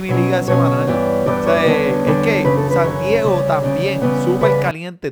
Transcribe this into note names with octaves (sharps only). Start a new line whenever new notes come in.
B2 F#3 C#4 C#5
B2 F#3 C#4 C#5
G2 E3 G3 B3
G2 E3 G3 B3 D5
C#5
D5
E2 D3 G3 B3 C#5
E2 D3 G3 B3
F#2 C#3 E3 B4
A4
B4
F#2 C#3 E3 C#5
D2 C#3 G3 C#4
D2 C#3 G3 C#4
C#3 E3 G3 B3
C#3 E3 G3 B3 B4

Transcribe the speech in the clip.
mi liga es semanal. O sea, eh, es que San Diego también, súper caliente,